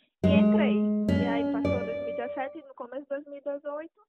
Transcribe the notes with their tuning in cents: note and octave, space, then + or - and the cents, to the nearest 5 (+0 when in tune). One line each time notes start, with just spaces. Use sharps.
G#3 +20
C#4 +35
D5 -10